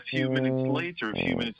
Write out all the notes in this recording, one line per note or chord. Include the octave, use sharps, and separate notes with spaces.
C3
F1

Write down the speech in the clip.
few minutes later, a few minutes